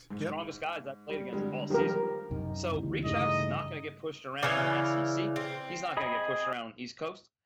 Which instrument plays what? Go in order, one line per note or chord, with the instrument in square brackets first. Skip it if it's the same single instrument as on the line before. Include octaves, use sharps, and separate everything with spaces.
[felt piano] G#2
G3
D3 G3 G#3
[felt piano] D#3 F3 G3 [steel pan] G4 A#4
[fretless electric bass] F#2 C3 [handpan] D#4
[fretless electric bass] D2 [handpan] C#3 E3 G3
[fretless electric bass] G2 C#3 E3 [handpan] A3 D#4 G#4 [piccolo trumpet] D#5
[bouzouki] C#3 E3 E4 [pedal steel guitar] D5 F5
[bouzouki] C4
[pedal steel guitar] G#4 D#5 B5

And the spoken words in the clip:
of the Yep. strongest guys I played against all season. So Reed Travis is not going to get pushed around in the SEC. He's not going to get pushed around on the East Coast.